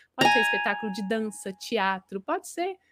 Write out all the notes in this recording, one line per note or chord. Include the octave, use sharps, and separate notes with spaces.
G#5 A#5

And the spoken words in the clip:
Pode ser espetáculo de dança, teatro, pode ser.